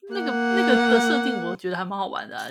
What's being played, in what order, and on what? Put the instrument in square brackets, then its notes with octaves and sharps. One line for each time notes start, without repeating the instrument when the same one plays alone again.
[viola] A#3 F#5